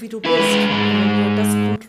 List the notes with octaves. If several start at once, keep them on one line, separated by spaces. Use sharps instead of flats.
E4 B4
G#3 B4
G#2 G#3